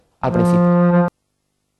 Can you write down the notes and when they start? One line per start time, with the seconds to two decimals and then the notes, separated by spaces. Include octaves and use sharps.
0.24 F3
0.92 F3